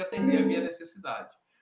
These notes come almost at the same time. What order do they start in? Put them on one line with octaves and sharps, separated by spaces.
A#4 G3 C4 C#4 A4